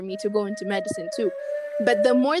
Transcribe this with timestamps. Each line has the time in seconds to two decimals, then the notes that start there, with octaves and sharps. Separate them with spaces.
0.09 D#5
1.13 C#5
1.39 D5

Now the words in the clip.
me to go into medicine too. But the more